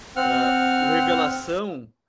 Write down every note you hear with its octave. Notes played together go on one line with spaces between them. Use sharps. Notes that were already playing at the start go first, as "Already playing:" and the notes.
C4 F#5 F6